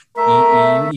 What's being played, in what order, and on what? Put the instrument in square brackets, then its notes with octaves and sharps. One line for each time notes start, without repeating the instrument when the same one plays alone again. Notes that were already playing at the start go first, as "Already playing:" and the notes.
[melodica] A3 E5 [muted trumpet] A#4